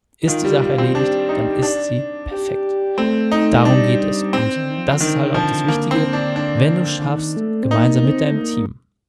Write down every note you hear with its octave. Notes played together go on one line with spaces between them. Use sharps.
D#4
D#3 F4
G3
G3 F4
C4
D4 G4
D#4
D4
G4
A3 C4
D#4
G3 D4
C4
D#3
D3
D#3
F3
D3 D#3
D3
F3
A#3
C4
D4
D4
D3
D#3
A3
C4
A#3 D#4
C4
A3
A#3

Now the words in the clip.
Ist die Sache erledigt, dann ist sie perfekt. Darum geht es. Und das ist halt auch das Wichtige, wenn du schaffst, gemeinsam mit deinem Team